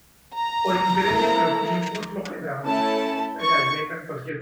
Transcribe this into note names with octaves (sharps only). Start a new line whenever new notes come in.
A#5
A#3 E4 A4
A3 C#4 E4 A4 A5
C#6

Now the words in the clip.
Por pero ya inventan cualquier